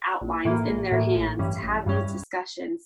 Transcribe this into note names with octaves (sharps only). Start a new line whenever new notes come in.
A#1
A2 E3 A#3
A#1
A2 E3 A#3
A1
G2 E3 G3 C#4
A1
G2 E3 G3 C#4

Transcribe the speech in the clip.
outlines in their hands, to have these discussions